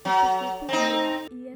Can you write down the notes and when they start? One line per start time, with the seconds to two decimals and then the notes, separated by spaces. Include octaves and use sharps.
0.05 F#3
0.69 C4 D#4